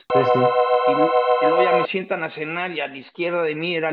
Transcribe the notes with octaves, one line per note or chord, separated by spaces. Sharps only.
B4 D#5 F#5 C6 E6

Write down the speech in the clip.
Sí, sí. Y, y luego ya me sientan a cenar y a la izquierda de mí era